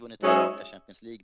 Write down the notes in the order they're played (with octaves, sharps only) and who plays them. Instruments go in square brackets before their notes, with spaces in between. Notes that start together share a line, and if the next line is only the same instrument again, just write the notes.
[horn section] G#2 F#3 C#4 G#4 E5